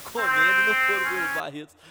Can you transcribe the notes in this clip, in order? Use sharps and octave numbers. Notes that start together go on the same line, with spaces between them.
C4
C#4